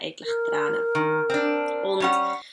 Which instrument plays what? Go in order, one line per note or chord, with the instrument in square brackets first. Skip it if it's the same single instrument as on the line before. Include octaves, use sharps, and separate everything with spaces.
[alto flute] A#4
[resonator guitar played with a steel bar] D#3
C4 D4
G3 C#4 F#5